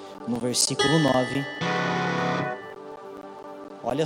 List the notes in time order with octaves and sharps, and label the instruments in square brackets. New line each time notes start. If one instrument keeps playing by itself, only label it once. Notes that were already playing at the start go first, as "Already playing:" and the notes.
[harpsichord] G#4 [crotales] A6 B6 F#7
[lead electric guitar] C#3 F3 [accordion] G#3 F#4 B4